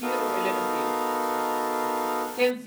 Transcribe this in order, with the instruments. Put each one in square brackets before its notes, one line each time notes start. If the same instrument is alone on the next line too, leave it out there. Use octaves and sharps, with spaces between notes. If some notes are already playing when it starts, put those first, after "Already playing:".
[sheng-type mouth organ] B3 D#4 F#4 A4 A#4 F5